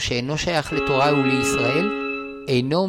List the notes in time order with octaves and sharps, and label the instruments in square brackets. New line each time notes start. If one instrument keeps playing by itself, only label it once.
[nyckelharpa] C#4 G#4 [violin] E6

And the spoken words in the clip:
שאינו שייך לתורה ולישראל, אינו